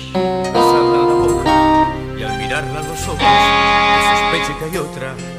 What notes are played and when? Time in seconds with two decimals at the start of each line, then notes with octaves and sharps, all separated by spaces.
0.15 F#3
0.55 A#3 B3 D#4 F4
1.46 D#4 G4 F5 A#5 C#6
3.19 G#3 C#4